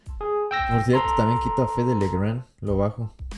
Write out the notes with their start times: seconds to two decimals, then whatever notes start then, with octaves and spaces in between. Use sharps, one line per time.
0.21 G#4
0.51 G5 E6 A#6
0.93 A4 A#5 C6